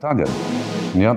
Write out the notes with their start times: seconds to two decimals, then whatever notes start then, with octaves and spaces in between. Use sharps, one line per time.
0.25 A2 D#3 F3 G#3 B3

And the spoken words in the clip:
tagad. Ja,